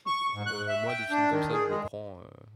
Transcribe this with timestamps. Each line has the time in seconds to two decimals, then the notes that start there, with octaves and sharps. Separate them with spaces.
0.07 C#6
0.33 G#2
0.46 F#6
0.68 E5
0.88 G5
1.11 D4
1.30 D#3
1.52 G#4
1.68 G#3